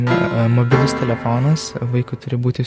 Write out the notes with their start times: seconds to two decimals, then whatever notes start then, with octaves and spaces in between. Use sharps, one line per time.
0.07 F3 E4 F4
0.71 D#2 B2 A3 C4